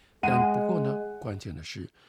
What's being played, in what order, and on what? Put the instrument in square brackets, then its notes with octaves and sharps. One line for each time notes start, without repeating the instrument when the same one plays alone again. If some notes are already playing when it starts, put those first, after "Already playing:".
[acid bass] G#3 [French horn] G#4 [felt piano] F#5 D#7